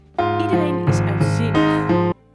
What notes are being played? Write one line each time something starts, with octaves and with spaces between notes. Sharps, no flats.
G#2 F4
F3
G#1
G#1
G#2 D#4
F3